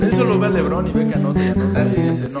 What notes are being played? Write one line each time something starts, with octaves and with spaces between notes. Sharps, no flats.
G3
C3 F#3
C3
D2
D2
D3 A3
D3 G3
F#2 F#3
F#2 G3
B2 G3
B2 E3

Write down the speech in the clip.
Él solo ve a Lebron y ve que anota y anota Así y dice, no,